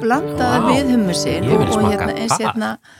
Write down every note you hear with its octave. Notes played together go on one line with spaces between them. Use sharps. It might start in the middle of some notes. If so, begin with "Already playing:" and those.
Already playing: A4
D3
E2
D4
G3
D3
E2
G3 G4
D4
D3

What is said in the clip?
blanda það Vá. við hummusin og, og hérna, eins hérna